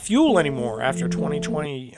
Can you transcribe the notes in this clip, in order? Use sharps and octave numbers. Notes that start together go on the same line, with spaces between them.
A3
A3
F3
A3
A#3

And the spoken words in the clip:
fuel anymore after 2020